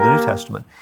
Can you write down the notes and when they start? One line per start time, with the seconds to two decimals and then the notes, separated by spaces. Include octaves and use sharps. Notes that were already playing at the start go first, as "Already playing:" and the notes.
Already playing: A#3 G4 A#4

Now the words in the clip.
the New Testament.